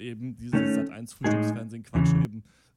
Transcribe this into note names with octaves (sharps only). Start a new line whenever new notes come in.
D#3 A3 C#4
A2 G#3 D#4 G#4
E2 C#3 E3